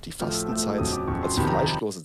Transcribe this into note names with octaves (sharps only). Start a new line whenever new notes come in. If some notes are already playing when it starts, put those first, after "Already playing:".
A2 F3 A3 F6
E6
A2 F3 A3 E6
F2 C#3 F#3 D#6
D6
F2 C#3 F#3 C#6
C6
F2 C3 D#3 B5
A#5
B5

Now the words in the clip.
die Fastenzeit als fleischlose